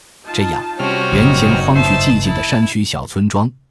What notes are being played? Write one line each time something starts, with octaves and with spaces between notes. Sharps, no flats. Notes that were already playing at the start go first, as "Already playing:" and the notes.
D#4 F4 A5
C3 G3 C#4 F#4 F6
F#1 G2 A3 B3 D#4
C5 E5 A5
E4 A5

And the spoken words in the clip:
这样，原先荒僻寂静的山区小村庄，